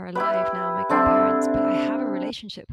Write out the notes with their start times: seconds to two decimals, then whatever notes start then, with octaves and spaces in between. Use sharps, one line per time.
0.15 E4 G4 B4
0.89 D3 C4 D4 E4